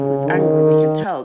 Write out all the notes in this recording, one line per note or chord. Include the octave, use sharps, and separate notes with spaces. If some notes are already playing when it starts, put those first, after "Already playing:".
Already playing: C#3
D#3